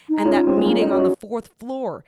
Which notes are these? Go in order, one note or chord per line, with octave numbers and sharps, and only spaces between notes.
D#4
C#4 F4
C4
G#3
A#3
C#4
D#4
C#4 F#4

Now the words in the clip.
and that meeting on the fourth floor.